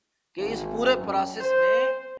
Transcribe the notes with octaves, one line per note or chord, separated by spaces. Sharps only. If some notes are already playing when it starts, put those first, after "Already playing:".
G#1
F#2
C5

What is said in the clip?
کہ اس پورے پروسیس میں